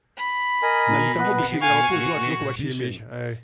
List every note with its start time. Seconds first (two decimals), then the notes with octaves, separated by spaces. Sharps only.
0.17 B5
0.62 A#4 D#5 G#5
1.19 B3 B4
1.61 F5 G#5 C#6
1.91 F#4